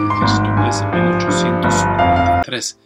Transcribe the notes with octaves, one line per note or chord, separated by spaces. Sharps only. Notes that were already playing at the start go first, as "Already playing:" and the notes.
Already playing: G#2 D6
C6
G#1
G2 G#5
F3
G2
G1
F2 F5
F5